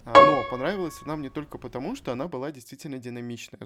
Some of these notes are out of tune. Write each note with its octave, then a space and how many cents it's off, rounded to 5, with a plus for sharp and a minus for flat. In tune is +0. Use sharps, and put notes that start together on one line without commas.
C#5 +0 C#6 -30